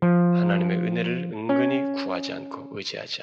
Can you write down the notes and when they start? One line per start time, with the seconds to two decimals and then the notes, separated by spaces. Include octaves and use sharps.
0.02 F3
1.49 C#4